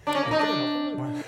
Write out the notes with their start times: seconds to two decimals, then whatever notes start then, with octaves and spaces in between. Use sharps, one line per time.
0.07 D4
0.15 C#4
0.23 A#3
0.31 D#4
0.39 D4